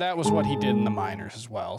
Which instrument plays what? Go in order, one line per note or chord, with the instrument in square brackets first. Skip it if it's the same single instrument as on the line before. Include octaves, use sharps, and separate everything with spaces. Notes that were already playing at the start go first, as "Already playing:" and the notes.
[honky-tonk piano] G#2 G#4 A5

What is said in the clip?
that was what he did in the minors as well.